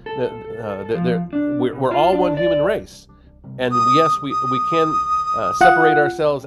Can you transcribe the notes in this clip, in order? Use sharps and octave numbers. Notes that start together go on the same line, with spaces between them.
A4
F3
D4
B2
F4
D4
D5
D#6
D#6
F4 F#5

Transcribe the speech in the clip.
the, uh, there, we're, we're all one human race, and yes, we we can uh, separate ourselves